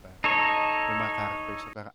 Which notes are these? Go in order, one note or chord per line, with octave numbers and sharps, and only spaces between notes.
D#4 A4 C#5